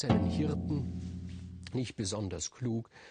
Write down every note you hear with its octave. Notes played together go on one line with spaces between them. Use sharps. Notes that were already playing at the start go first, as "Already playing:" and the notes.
B1 F2 A3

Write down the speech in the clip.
es einen Hirten, nicht besonders klug,